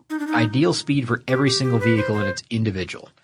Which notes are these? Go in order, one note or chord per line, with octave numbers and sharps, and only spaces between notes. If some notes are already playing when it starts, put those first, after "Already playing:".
D#4
D4
D#4
G4
G4
G4
B4
C5
C5